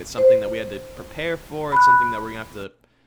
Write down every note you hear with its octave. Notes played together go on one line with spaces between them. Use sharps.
C5
B5 F#6